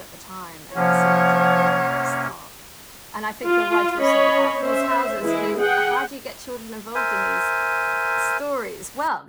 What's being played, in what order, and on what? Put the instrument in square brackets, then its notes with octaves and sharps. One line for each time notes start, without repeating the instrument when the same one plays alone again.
[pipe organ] C3 A#3 C#4 [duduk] F3 [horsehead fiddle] C#5 [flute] F#5
[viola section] F4
C#4 C#5 D#5 B5
C#4 C5 E5
E3 G#3 E4
G#4 F#5 G5
[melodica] A#4 C5 E5 G#5